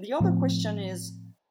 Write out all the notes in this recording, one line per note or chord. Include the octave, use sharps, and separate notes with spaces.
A2 F3 C4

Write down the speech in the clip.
The other question is,